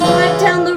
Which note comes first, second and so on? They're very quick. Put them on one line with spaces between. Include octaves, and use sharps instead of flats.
F4 E3 C#3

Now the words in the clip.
right down the